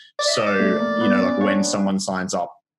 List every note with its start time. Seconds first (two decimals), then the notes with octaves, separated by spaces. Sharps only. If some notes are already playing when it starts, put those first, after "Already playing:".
0.19 D5
0.28 E5
0.33 D#5
0.46 D5
0.60 A3
0.80 A#3
1.01 B3
1.20 C#4
1.40 D4 C#5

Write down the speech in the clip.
So you know, like when someone signs up